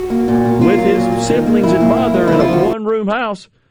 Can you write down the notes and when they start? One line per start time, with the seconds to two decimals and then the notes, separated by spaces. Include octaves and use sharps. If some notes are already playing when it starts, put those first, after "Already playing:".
Already playing: F#4
0.10 A#3
0.28 A#2
0.45 A#3
0.61 A#3 F4
0.78 F#3
0.96 A#2
1.12 A#3
1.30 D#3
1.46 A#3
1.63 A#2 E4
1.81 A#3
1.97 A#3
2.14 G#3
2.28 F3 E4
2.40 F4
2.48 F3 F#4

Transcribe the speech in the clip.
with his siblings and mother in a one room house